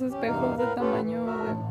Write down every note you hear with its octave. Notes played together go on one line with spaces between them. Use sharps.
C#4 G4
E2 G2 C3 A#3 D#4 F5
A2 A#4 B4 F5
B3 C#4 F4 G4 A4 B4
E3
F#4 A#4 E5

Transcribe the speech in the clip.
espejos de tamaño de...